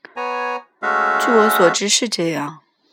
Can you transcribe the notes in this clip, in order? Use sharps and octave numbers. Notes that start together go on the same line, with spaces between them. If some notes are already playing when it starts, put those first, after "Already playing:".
B3 C#5 G#5 A#5
G#3 A3 C#4 F#4 E5 F5